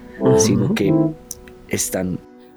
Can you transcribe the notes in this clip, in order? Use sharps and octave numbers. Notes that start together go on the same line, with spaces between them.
G3 C4 E4 A4
D#3 A3 C4 E4